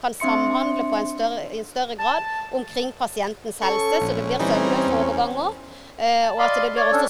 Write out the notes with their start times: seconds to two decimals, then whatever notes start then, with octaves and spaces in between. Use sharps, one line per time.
0.20 C4 D4 E5 C6 C#7
1.98 A5
3.62 C#4 A4 C#6
4.00 A#1
4.39 E3 G3 C4 D#4
4.87 E2
6.22 A5
6.38 D5 D#5 F5 B5 C6
6.76 C#5 D5
6.92 C#4 D4 A4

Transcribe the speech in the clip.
kan samhandle på en større, en større grad omkring pasientens helse, så det blir sømløse overganger. Eh, og at det blir også